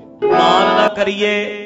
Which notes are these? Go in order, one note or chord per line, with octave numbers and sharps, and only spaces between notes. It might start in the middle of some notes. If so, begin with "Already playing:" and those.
G#4
F#3 B3 E4 F#4 A4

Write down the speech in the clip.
ਮਾਨ ਨਾ ਕਰੀਏ,